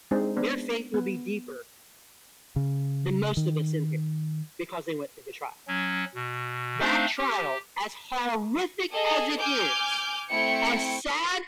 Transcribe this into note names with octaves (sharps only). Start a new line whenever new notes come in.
G#3 C4 D4 D#4 G#4 C5
B3 D4 C5
B3
C#3
D#3
F#3 C#4
B2
A3 C4 D4 D#4 C5 F5
G4
G#4 A4 D#5
G#5 D6 F6 G6
A3 C4 E4 G5 C#7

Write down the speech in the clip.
their faith will be deeper than most of us in here because they went through the trial. That trial, as horrific as it is, as sad